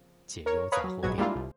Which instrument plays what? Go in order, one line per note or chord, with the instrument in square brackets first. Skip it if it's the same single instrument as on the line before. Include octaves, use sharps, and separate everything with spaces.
[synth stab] A#4 C#5
A#4 B4 C#5 F5 B5 D#6
F#3
A#1 G#2 F#3 B3 F#4 G#6
G3 G#3 A#3 D4 E4 F4
C2